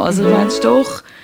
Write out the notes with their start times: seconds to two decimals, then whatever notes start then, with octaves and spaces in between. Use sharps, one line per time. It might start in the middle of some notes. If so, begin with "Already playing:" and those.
0.22 C#4 E4 A4 B4 C#5
0.53 C#5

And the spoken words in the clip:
Also ich meine, doch,